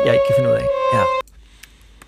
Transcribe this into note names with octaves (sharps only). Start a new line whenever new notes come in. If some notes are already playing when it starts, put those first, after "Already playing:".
Already playing: C#5
C5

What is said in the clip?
jeg ikke kan finde ud af. Ja.